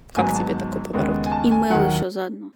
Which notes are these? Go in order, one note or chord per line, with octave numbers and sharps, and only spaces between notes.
G#1 G#2 F#3 B3 G#5
A5
D#2 C#3 G#3 B3
G#5
A5
G#5
D#2 D#3 F#3 F#5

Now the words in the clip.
Как тебе такой поворот? И Мел еще заодно.